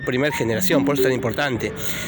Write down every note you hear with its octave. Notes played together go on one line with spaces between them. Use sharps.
A#5
F#3
C#4
G4
A4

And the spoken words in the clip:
primera generación, por eso es tan importante.